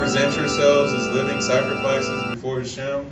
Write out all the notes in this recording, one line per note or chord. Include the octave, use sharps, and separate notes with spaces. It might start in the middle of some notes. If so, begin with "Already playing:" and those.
Already playing: A2 G3 B3 F6
E6
D6
E6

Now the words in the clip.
present yourselves as living sacrifices before Hashem.